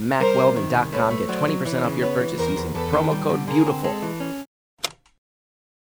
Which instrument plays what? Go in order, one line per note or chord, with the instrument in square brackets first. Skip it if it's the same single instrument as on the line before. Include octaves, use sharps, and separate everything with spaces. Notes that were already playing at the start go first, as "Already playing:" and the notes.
[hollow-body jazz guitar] G3 [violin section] A#4 C5
[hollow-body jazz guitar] C3
D#3
C2
[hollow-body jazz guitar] A3 [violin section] B4 C#5
[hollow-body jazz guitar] A3
[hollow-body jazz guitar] F#3 [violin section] C5 D5
[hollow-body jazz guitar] F#3
[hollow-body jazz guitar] E3 [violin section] B4 C#5
[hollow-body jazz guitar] C#3
[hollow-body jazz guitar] B3 [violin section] B4 C#5
[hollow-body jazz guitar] E3
[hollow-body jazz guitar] E2 [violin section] A#4 C5
[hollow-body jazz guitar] E2
[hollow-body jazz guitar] E2 [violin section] A4 B4
[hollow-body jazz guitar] D#3
G3
D3
[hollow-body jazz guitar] D3 [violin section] G#4 A#4
[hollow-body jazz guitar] C4
[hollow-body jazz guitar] G#3 [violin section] A4
[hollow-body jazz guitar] E3
C#4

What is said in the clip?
mackweldon.com, get 20% off your purchase using the promo code BEAUTIFUL.